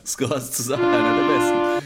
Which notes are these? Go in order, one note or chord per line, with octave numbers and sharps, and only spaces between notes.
D4 F4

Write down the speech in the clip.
Scores zu einer der besten.